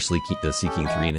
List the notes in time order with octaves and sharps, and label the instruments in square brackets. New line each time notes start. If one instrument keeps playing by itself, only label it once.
[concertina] B5
D#5
C#4 G4 A4
[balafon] E3 D#5 E5 [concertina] F#5 G#5 C#6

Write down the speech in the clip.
seeking, uh, seeking three and